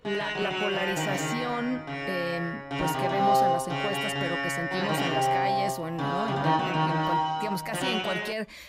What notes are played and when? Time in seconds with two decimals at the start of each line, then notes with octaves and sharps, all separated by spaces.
0.05 G#3
0.21 G#3
0.35 F#3
0.50 F#3
0.74 F3
0.96 D#3
1.07 C#3
1.19 D#3
1.87 C#3
2.71 C#3
2.79 D#3
2.94 C3
3.09 C3
3.70 C#3
3.93 C#3
4.15 C#3
4.71 F#3
4.79 F3
4.89 D#3
4.97 C#3
5.06 C3
5.99 C#3
6.28 C3
6.36 C#3
6.44 D#3
6.59 F#3
6.74 D#3
6.89 D#3
7.73 F3
7.81 F#3
8.04 G#3